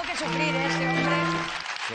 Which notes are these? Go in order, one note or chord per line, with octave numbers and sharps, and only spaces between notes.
E3 A#4
E3 G4
F4